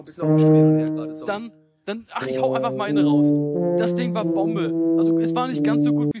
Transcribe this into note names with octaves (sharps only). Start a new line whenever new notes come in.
D#3
C3
D3
F3
E3
E3
D3